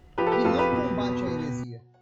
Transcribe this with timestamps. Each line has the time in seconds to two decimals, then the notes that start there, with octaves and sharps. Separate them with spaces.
0.18 F3 G4 B4
0.27 A4
0.32 G4 B4
0.44 F2 F4 A4
0.58 G4 B4
0.72 B2
0.99 B2
1.26 B2